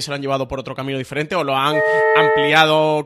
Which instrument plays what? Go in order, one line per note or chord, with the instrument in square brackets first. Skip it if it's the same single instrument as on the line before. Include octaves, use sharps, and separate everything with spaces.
[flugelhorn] A4 [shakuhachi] D#5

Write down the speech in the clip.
se lo han llevado por otro camino diferente o lo han ampliado,